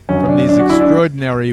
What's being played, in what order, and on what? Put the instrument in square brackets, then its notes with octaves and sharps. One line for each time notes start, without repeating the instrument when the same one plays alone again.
[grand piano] F#2 D3 F#3 C#4
D4
D4
F#4
E4
D4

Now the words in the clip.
from these extraordinary